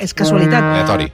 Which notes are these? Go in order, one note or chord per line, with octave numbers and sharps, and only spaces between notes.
D#3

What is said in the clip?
és, és casualitat. Aleatori.